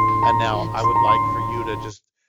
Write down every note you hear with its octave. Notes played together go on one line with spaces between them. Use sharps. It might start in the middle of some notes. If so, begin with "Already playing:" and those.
Already playing: A2 C6
A#5
C6
A#5
C6